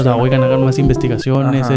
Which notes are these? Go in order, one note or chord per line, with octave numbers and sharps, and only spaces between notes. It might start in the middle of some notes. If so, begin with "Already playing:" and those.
Already playing: E2 A#2 D5
C3
C3 C5
C5
F3
A#4
D3 G4
F3 F4
D3 E4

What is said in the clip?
O sea, oigan, hagan más investigaciones, Ajá.